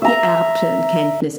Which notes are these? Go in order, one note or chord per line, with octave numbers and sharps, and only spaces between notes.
E5 A#5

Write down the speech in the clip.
die Erben Kenntnis